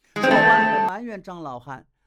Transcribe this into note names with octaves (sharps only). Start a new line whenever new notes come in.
G#3
C4
A3